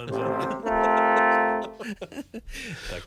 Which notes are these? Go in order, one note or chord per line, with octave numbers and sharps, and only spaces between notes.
A1 C3 G4 C5
A3 C4 F4 G4 A#4